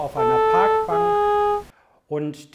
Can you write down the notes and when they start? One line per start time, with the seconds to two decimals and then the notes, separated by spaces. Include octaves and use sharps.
0.18 A4
0.92 G#4